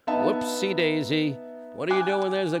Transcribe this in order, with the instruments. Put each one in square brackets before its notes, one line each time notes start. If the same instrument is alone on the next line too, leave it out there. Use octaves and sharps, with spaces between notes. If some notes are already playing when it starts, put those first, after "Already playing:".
[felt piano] B3 D#4 E5 A5
G5 G#5 D6 F#6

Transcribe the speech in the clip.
Whoopsie daisy. What do you do when there's a